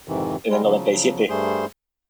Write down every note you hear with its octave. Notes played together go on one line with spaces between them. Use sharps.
F2 G#2 C3 D#3 E3
G3 G#3
C#3 F3 F#3
C#3 F3 F#3
G2 G3 A3 G#4 C5 C6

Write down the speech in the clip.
En el 97.